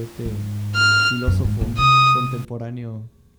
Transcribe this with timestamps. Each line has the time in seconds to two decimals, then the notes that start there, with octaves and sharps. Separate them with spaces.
0.25 G#2
0.76 F6
1.27 F#2
1.44 G#2
1.61 A#2
1.78 C3 D#6